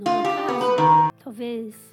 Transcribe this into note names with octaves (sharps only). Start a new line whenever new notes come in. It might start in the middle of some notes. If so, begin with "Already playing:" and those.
F4
G4
B3
B4
D#3